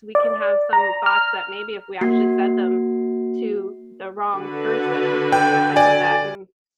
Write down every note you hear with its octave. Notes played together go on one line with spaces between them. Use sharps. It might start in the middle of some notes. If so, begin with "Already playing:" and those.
D5
A#5
F6
A#3 F#4 C7
D3 F#4 B4
G5
D5 G#5